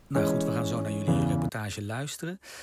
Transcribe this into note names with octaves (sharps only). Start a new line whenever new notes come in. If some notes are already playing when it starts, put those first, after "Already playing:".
E3 G#3 C#4
E2 C#3 E3